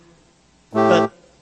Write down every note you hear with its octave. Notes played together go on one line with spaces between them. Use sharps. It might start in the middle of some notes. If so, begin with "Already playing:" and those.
A2 A3 G4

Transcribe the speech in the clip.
But